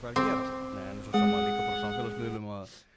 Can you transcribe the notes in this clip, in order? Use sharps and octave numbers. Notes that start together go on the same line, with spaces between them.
C4 D6
G#3 G#4 F#5